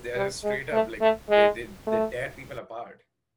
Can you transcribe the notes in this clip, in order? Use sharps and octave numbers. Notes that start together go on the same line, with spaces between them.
G3
G#3
A3
A3
G#3
A3